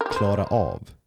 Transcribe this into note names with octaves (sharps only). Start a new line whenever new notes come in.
A#4
G4
A#4
C5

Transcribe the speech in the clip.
klara av